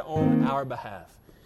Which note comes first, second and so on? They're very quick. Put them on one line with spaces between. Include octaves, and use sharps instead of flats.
D#3 C4 A#3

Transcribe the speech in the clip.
on our behalf,